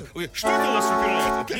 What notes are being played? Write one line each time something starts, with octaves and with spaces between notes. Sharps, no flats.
A3 C#4 F#4 E5
D5
G#4
A4